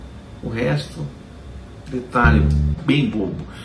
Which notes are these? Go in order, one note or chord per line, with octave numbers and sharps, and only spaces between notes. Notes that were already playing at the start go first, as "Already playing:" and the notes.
D2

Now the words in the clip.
O resto, detalhe bem bobo.